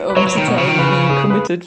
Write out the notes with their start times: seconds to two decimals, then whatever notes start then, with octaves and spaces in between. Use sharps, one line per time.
0.10 B4
0.17 F#3 C#5
0.27 F#3
0.37 D#3
0.48 B2
0.58 C#3
0.68 D#3
0.78 C#3 B4
1.09 G#4
1.30 B4